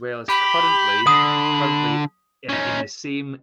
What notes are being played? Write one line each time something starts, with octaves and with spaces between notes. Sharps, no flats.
G4 B5
D3 D#6
C#4 D#4